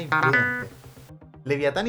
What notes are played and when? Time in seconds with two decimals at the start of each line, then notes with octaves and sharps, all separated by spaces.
0.12 D#3
0.23 D#3
0.33 B3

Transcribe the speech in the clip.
imprudente. Leviatán